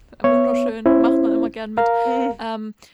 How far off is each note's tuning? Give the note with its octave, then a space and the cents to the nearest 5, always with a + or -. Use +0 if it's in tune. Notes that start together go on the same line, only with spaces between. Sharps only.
B3 +0 C#5 +0 E5 +35
C#4 -30 E4 +10 C5 +0
A#4 +0 F5 +0 A#5 +0